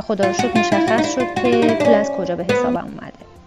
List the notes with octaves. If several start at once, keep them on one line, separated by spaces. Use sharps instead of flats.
F4
F#4
F4
E4
F#4
D#4
E4
F4
F#4
F4
F#4
D#4
E4
D4
C#4
B3